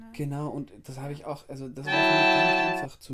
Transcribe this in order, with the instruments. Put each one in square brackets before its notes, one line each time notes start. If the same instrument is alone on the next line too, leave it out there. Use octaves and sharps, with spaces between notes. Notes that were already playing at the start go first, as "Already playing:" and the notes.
[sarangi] F#3 [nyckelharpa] E4 G5 [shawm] A5